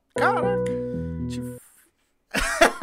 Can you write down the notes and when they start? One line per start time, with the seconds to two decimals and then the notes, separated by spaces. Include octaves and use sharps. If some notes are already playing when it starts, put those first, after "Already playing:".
0.16 B2 B4
0.42 B1 B4
0.68 B2
0.93 E2
1.19 B2